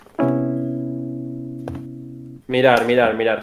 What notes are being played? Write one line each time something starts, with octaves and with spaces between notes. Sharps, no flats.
C3 B3 C#4 E4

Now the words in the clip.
Mirar, mirar, mirar.